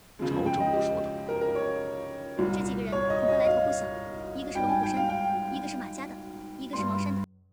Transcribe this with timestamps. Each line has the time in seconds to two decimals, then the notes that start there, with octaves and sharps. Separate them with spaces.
0.19 C#2 C#3 F3 G#3
0.46 G5
0.60 D#5
0.73 G4
1.29 A#4
1.41 A#4
1.55 C#5
2.37 C2 A#2 G3
2.92 C#5
3.10 D#5
3.28 D#5
3.46 F5
4.55 G#2 G3 G5
4.68 G#5
4.83 G5
4.97 F5
5.09 G5
6.73 G2 G3 C6